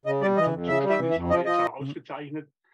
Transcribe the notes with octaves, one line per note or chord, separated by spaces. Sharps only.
C#3 D#5
G3 D5
E3 D#5
F2
C#3 E5
G3
E5
E3
E5
F2
F3 D#5
F3 D#5